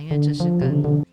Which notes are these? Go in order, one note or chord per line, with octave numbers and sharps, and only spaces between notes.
D3
F3
C3
D3
D3